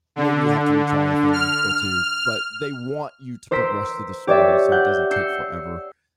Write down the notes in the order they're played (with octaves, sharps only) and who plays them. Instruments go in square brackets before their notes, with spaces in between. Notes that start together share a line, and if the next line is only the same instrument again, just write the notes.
[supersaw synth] D3
F6
[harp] A#4 C5 E6 B6 D7
G4 C#5 D5 E5
F#5 G6
E6 G6 C7 C#7